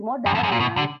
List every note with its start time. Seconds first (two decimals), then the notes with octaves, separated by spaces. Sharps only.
0.26 F#2
0.35 F2
0.43 F#2
0.52 A#2
0.60 B2
0.77 D3